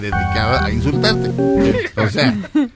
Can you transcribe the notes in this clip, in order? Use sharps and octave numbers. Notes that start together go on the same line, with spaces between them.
E2 G2 F#5 G5 C#6
D#2 G3
C3 F3 A#3 F#4
C#4 G4
F1 G3 A#3